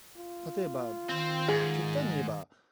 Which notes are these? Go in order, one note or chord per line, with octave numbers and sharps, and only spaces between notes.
F4
D#3 C4 C5
G#2 G#4